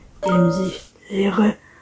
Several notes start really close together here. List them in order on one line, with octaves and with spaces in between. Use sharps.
D5 A#5 F6 D#6 C#5